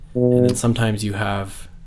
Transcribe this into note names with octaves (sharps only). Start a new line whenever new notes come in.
B2